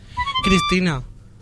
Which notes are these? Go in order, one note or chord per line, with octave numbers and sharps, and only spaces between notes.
B5
C#6
C6
D6